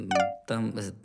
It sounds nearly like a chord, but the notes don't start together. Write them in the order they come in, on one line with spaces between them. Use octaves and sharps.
F#5 D5 F5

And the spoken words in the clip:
там